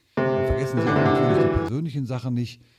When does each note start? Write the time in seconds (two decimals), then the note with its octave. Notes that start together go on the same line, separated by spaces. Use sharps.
0.17 C3
0.77 E3
0.87 D3
0.96 C3
1.05 D3
1.29 F#3
1.37 E3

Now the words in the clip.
Und vergessen Sie auch natürlich die persönlichen Sachen nicht,